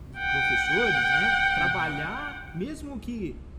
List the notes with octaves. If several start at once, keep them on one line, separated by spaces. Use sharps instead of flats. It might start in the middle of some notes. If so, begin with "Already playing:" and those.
F#5 G5